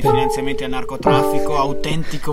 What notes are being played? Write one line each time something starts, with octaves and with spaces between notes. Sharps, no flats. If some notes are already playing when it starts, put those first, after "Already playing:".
G#4 A4
D4 G4 A4